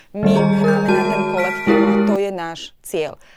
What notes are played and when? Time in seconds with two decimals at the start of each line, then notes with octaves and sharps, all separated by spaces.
0.23 D#3 G3 D#5
0.35 G#4 A#5
0.64 A#4 G6
0.88 G#3 F#4 A5 D#7
1.37 F6 B6 D7
1.67 G#3 E4 G4 A#4